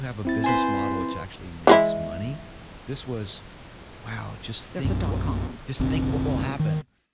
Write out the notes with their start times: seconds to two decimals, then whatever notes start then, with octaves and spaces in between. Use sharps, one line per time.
0.25 C4 E4 A6
0.44 B4 C5 G#5
1.67 E3 G#3 E4
4.84 A#1 F#2
5.80 F1 A#1 D3 C4
6.60 D#3